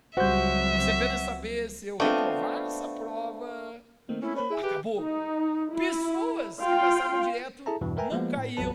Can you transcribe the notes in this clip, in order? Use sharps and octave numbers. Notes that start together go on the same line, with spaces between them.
C#2 F#3 G3 C4 F#4 C5 E5 G6
A3 B3 C4 D4 F4 D#5
D#3 A3 A#3 C4
C#4 E4
A#3 C5 C#5 B5
E4 G#4 E5 G#5
G4 B4
D#4
E4
F4 F5 G5 C6
E4 G#4 A4 E5 A5 A#5
E2 G2 B2 E3
A#4 B4 E5 G5 G#5 A#5
F3 G#3 A#3 B3
A2
A1 F2 F#3 B4 A5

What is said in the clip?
Você apenas saber se eu reprovar essa prova, acabou. Pessoas que passavam direto não caíam